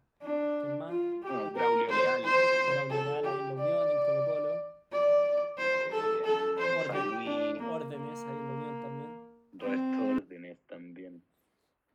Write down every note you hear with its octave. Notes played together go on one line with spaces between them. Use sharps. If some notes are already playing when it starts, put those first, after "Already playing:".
D4
F4
G4
A#4
C5
C5
A4
G4
D5
D5
C5
A4
A4
C5
G4
D4
A#3
A#3
C4